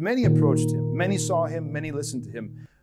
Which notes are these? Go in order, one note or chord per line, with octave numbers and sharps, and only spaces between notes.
A#2 D#3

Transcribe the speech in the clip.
Many approached him. Many saw him. Many listened to him.